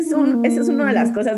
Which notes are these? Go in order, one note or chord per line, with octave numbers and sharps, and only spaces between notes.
D#4
C#4
C4
A#3
G#3
A#3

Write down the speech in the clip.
es, un, ese es una de las cosas.